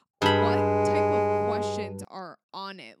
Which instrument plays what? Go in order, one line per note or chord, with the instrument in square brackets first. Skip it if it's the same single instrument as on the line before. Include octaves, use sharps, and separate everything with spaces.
[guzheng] G2 B5 [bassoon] G#3